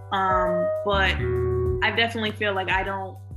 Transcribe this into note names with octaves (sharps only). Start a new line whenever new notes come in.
D#5
D2
E2 A#2 F#4